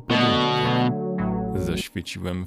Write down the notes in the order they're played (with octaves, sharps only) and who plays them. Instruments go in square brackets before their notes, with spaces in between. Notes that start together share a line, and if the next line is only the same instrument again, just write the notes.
[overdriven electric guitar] B2 [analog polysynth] D3 F#3 A3
[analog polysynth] D3 F#3 A3
A1 A2 F#3